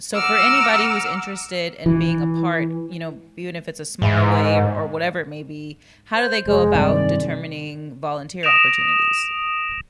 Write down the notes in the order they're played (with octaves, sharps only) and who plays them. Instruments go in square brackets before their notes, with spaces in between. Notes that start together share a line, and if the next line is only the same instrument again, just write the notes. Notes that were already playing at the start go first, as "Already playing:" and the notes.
[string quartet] F#5 A#5 D6 E6 F6
[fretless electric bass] E3
[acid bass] G#2
[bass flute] C5
[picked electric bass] F1 [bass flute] G#3
[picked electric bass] G2 C3 D#3 [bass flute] D5
[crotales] D#6 A#6 D7 E7 F7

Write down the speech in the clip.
So for anybody who's interested in being a part, you know, even if it's a small way or, or whatever it may be, how do they go about determining volunteer opportunities?